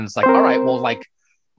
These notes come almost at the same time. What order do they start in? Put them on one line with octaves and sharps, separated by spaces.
C5 C4 A#4